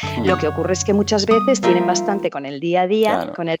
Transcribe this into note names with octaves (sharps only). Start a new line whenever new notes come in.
F#2 D3 A4 E5
C#5 F#5
G3 A3 B3 D#6
F3 A#3 D#4 F4 E5 F5